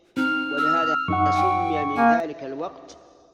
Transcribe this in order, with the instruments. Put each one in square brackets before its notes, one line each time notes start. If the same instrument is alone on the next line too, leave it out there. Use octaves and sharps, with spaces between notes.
[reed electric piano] C4 [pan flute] D#4 [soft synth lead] F6
[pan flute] E6
[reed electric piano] F#2 D#4 F#5 [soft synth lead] C#6
[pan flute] G5
[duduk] A#3 [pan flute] G#5